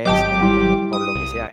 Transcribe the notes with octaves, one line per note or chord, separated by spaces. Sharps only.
G#1 F#3 G4 D#5 G5 A5 D6
G3 E4 C6
D#6
C2